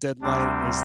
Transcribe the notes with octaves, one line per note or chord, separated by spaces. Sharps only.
D2 C3 G3 C4 D4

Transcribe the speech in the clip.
deadline is